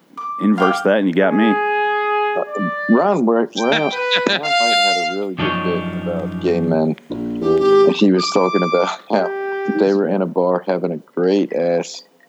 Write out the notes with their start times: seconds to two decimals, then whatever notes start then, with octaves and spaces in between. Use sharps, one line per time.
0.17 D6
0.58 F5 G5 D6
1.18 G#4
2.47 D5
3.57 G5
3.92 B4
4.44 F5
5.39 F#2 F3 D4 D#4 C#5
7.10 A#1
7.41 E2 G4
7.59 G#1 G4
8.18 D6
9.12 G4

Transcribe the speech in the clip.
inverse that, and you got me. Ron, Ron, Ron White had a really good bit about gay men. He was talking about how they were in a bar having a great ass,